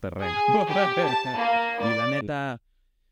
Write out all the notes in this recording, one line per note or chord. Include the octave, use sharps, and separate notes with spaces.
G#4
G4
A5
A#3
D5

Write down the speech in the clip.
terreno. y la neta,